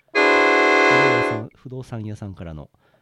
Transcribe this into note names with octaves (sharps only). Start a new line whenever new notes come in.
D4 E4 F#4 G#4 B4 C5